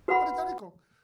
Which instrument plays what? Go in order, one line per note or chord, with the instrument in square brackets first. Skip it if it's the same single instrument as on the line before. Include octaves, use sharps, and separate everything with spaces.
[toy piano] F#4 B4 F#5 B5